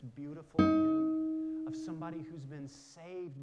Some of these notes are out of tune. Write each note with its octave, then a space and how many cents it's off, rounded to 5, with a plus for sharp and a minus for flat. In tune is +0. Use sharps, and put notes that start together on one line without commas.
D#4 +30